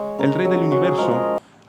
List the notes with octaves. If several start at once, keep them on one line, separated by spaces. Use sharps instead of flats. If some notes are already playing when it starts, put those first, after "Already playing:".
Already playing: G#3 C#5
C#3 A#4
F#3
C#3 F#4
G#4
F3 G#3 A#4
D#5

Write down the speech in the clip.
el Rey del universo,